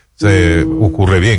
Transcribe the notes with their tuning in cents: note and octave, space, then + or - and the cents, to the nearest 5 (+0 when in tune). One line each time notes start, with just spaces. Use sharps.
D#3 +45